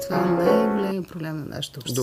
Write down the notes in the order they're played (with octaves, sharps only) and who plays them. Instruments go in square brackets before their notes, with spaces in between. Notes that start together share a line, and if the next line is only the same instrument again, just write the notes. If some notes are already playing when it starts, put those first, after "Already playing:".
Already playing: [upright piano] C#5
[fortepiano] E2 C#3 F3
[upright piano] C5
[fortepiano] A3 C#4 F#4 [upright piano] B4 C#5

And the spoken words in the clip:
Това е най-големият проблем на нашето общество.